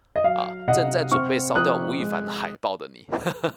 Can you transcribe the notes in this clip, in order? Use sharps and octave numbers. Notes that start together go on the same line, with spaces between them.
D#5
F#3 F5
C3 D#5 F#5
C4 C#6 F6
F3 D#6 F#6
G#3